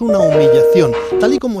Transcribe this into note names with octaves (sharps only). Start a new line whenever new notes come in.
D5
D#5
A#4
F#4